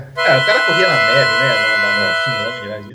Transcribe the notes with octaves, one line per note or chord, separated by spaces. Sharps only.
B4 E5 C6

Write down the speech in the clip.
é, O cara corria na neve, né? Lá, lá na é. Finlândia, né?